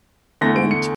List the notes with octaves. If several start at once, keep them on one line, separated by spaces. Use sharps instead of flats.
E2 D3 A3 A#6
D7
C#7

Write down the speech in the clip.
Und